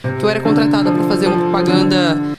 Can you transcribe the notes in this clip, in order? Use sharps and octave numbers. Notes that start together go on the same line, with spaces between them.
C3
D3
F3
F3
F3
D3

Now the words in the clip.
que eu era contratada para fazer uma propaganda